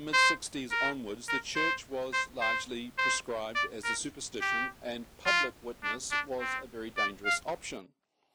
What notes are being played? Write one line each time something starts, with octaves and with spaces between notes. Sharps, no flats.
C5
A#4
A#4
C5
C5
C5
C5
D5
A#4
G4
F4
D4
D4
C4
D5
F5